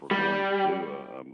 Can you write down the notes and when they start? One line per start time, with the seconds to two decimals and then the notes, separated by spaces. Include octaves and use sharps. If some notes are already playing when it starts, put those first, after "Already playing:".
0.11 G3